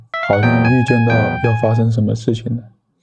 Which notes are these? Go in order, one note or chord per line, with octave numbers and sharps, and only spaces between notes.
E5
F5
F#5
E2 B2 F#3 B3 G5
G#5
G#5
E2 B2 F#3 B3 G5
G#5